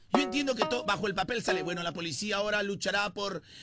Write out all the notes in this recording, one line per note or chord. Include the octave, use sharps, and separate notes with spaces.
F#3
D#4
F#3